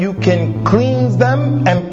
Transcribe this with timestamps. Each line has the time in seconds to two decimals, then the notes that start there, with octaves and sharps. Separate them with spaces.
0.18 A2
0.56 A2
0.93 B2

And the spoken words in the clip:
you can cleanse them and